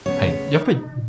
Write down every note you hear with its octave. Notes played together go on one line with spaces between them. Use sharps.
D2 C#3 G#3 B3 C#5